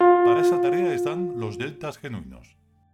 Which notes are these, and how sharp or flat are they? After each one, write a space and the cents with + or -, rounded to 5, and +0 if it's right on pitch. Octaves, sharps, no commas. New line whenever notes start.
F4 +20